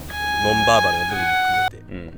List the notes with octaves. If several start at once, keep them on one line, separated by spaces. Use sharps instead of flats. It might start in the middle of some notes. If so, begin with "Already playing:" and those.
G#5
F#5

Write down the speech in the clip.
うノンバーバルな部分も含めてうん。